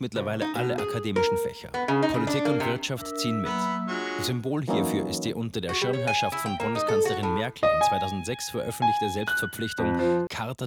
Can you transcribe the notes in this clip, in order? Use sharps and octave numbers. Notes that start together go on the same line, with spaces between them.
C2
D#4
B2
G#4
A#4
B3
C#3
D#4
C#3
D4
A#3
C3
D4 A#4 E5
F#3 A#3 B3 B5
F#3 G#3 D4 F4 C#6
E3 F#3 A#3 C#4 D#4 E4
F#4
G3
C#5
G#5
E4
G5
A#3
D#4
A4
F#4
A2
D#5
G#5
G#5
F#6
F2
F3